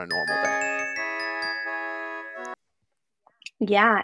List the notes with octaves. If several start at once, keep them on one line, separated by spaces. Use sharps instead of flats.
A6
C#4 G#4 D#5 G#5 G#6
C#7
E7
C#7
E4 G#4 C#5 G#5 B6
A6
G#6
E4 G#4 C#5 G#5
B3 F#4 C#5 E5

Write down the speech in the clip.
a normal day. Yeah,